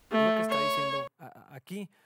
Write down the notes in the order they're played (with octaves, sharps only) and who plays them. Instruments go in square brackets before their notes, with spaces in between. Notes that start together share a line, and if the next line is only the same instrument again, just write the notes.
[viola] A3
C#5